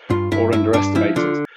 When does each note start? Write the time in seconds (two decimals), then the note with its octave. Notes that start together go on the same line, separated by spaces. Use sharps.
0.10 G2 F4
0.32 G2 E4
0.53 G2 E4
0.73 G2 D4
0.95 F3 E4
1.16 D3 F4